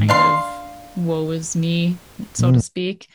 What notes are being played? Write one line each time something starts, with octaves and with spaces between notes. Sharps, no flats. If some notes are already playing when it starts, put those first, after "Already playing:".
D4 F5 C6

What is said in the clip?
kind of woe is me, so mm, to speak.